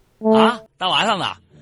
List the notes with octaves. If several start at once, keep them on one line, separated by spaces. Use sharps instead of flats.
A3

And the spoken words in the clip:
啊，大晚上的，